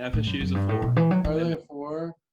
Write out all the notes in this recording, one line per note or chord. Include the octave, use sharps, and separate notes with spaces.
A2
F#2
F#2
G2
A2
B2
E3
F#3
E3